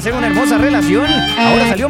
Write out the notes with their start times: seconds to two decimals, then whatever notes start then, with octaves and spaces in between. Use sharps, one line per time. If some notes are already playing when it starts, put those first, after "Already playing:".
0.17 D4
1.04 G5
1.37 A#3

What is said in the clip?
ser una hermosa relación, ahora salió